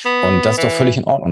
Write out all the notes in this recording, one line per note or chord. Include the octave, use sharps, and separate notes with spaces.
B3
E3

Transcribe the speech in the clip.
Und das ist doch völlig in Ordnung.